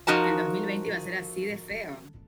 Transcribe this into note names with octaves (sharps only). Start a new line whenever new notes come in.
F3 D#4 F#4 A#4 A5